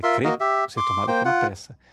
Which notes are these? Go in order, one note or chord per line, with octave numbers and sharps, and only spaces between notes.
F4 A#4 E5 C6
A#3 F#4 A#4 D#5
G4 E5
C6 D6
A#3 C5 G5
F4 F#5